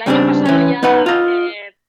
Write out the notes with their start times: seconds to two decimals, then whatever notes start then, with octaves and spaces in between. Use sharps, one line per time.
0.06 G2 C#3 G3 C4 D4
0.46 E3 C#4
0.83 B3 D#4 B4 F#5
1.06 F4 D#5